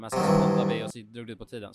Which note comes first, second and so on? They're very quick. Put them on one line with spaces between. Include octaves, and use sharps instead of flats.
C3 F#3 D#3 G2 E3